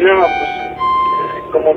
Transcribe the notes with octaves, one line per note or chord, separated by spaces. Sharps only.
F#5 G5
C6